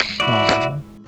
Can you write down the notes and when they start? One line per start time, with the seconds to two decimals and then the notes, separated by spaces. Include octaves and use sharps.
0.20 E4 F#4 D5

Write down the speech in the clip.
あ